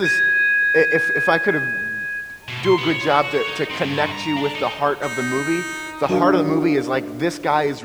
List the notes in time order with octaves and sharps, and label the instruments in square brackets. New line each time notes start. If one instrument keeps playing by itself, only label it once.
[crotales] G#6 A#6 D#7
[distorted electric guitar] B2
C6
B3
C#5
F#4
C#5
D#4
C4
G2
A#5
D4
D#4
[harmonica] D#4
[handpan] F#3 D4 F#4 A#4 D#5 F5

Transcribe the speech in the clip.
is, if, if I could have do a good job to, to connect you with the heart of the movie, the heart of the movie is like this guy is